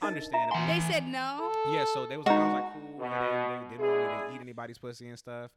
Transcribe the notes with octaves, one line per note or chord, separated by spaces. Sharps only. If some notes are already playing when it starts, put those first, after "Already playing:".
D#4 A#4 D#5
F4 E5 A#5
E3 F#5 G#5 C6
A4
B2 G#3 D#4 F#4
B2
G#3 B3 D4 E4 G#4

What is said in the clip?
understandably. They said no. yeah, so they was like, and I was like, cool, and then they didn't want me to eat anybody's pussy and stuff.